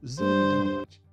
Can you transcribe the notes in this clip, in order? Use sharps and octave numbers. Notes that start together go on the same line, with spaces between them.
G2 C5